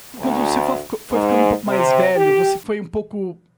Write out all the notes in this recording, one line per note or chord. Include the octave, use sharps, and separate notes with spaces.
D2
G#2
C3
G4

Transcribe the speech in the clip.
quando você foi ficando um pouco mais velho, você foi um pouco